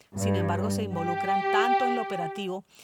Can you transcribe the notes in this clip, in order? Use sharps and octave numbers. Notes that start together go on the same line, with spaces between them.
G2
G4